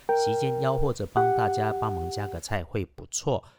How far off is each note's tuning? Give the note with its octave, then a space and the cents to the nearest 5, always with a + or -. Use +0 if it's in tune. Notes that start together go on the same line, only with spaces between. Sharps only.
A#4 +0 G5 +0
G4 +0 F#5 +0